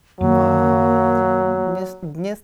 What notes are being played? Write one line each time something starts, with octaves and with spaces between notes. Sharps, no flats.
F#2 D#3 F#3 A#3